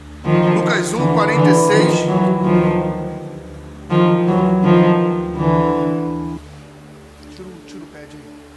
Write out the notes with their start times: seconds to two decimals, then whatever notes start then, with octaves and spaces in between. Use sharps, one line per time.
0.25 D#3 F3
0.98 D3 E3
1.34 D3 E3
1.72 D#3 F3
2.08 E3 F#3
2.44 D#3 F3
3.90 D#3 F3
4.27 E3 F#3
4.64 D#3 F3
5.37 D3 E3